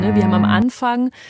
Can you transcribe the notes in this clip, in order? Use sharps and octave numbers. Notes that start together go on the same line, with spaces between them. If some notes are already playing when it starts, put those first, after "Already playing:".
Already playing: G#2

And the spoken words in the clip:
Ne? Wir haben am Anfang,